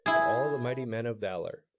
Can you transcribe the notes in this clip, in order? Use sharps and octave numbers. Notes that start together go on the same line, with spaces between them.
E4 G#4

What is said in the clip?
and all the mighty men of valor.